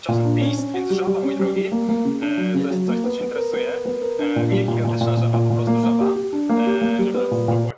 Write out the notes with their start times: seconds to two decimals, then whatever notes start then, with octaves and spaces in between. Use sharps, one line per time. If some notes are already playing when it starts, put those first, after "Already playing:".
0.08 A#2
0.24 D4
0.41 C#4
0.58 C#4
0.74 F#4
0.90 G3
1.07 G3
1.23 C#4
1.39 G3
1.56 G3
1.72 A#3
1.89 A#3
2.05 C#3
2.22 D4
2.37 F#3
2.54 C#3
2.70 F#3
2.88 A#3
3.04 B3
3.21 B3
3.36 A#4
3.53 B3
3.69 A#4
3.85 B3
4.02 A#4
4.19 D4
4.36 A#2
4.52 G3
4.68 A#2
4.84 A#2
5.01 A#2
5.17 A#2
5.33 A#2
5.50 A#2
5.67 A#3
5.83 A#3
6.00 G4
6.16 G4
6.33 D4
6.49 A#3
6.66 G4
6.81 A#3
6.99 G3
7.14 B3
7.31 A#2
7.48 A#2